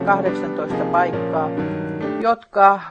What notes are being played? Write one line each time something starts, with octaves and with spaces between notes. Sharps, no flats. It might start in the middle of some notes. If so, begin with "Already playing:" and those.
Already playing: C3 F3 A3 C#4 F#4
G3 B3 D4
C3 F3 A#3 D#4 G#4
A#2 F3 A#3 C#4
G2 D#3 F#3
A3 D4 G4